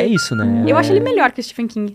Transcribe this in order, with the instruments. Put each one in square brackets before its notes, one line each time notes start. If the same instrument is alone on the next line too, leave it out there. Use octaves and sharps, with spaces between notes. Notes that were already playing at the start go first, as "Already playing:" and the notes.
[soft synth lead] F6
A#3
D#4
D4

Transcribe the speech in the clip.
É isso, né? Eu É- acho ele melhor que o Stephen King.